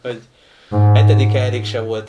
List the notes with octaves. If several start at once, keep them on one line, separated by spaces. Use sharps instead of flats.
G#2